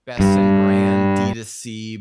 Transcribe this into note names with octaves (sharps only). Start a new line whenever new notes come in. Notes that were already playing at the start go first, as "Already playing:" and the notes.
G2